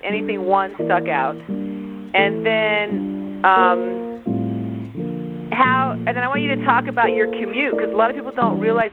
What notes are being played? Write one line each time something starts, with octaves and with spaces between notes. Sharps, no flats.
G3 D4 A4
E3 A#3 E4 A#4 D5
G3 A#3 D4
E3 A3 E4
G3 D4 F4
A#3 F4 C5
A2 G3 C4 F4
D3 F3 A#3
A#2 F3 A3
A#2 G3 D4 A4
A#3 F4 A4 C5
A3 E4 A#4 D5
E3 G3 D4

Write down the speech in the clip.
anything one stuck out? And then um how and then i want you to talk about your commute because a lot of people don't realize